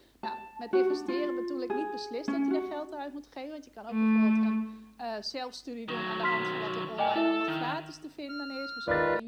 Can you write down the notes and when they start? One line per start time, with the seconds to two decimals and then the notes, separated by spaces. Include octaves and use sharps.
0.23 A5
0.73 F#4
0.90 D4
1.08 F4
1.70 G#4
2.28 C#4
2.51 F#4
3.90 A3
5.88 D#3 F#3
6.23 C6 F6 B6
6.99 A#4 D5 D#5 G5 G#5
7.16 E4 A4 E5
7.48 D#3
8.29 F6
8.88 D#3 F4 B4 D5 A6